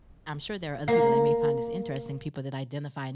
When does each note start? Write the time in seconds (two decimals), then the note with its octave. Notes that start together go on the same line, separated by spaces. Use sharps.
0.88 A#3